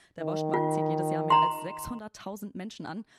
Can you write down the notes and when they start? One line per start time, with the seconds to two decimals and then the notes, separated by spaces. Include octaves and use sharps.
0.20 D#3
0.54 F4
1.30 A#5 C6